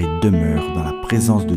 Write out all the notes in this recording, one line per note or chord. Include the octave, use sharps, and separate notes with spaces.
A4
A3
F#4
F#4
A#2
A3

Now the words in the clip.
ils demeurent dans la présence de